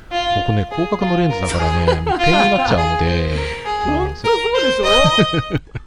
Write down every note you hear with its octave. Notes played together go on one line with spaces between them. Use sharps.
F4
G#4
F4
A#4
G#4
F4
G#4
C5
A#4
G#4
A#4
C5
D#5